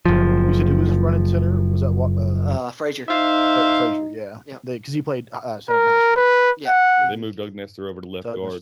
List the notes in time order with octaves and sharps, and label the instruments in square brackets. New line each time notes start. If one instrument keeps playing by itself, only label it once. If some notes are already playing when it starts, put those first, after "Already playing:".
[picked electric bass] F#1 F3
[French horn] D#4 [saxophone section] C5 E5 F5
[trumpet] A#4
B4
F#5